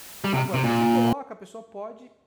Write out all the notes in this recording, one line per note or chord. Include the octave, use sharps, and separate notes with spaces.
G3
C3
C3
A#2